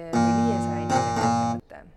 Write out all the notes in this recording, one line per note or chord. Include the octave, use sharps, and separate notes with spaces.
G2 A#2 E3 A#3 F4
C3
A#2
A2
A#2